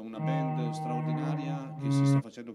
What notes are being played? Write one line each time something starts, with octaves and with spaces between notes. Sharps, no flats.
D#3
D#3
C#3